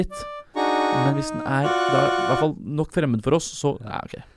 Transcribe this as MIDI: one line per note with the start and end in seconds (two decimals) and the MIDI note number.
0.11 0.39 74
0.56 1.09 62
0.56 1.09 63
0.56 1.09 66
0.56 1.09 68
0.56 1.09 82
0.56 1.09 85
1.11 1.55 63
1.64 2.41 65
1.64 2.41 66
1.64 2.41 74
1.64 2.41 85
1.64 2.41 90